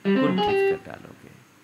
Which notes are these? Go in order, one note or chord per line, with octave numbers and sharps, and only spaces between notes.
G3
C4
F#3
G#4
G4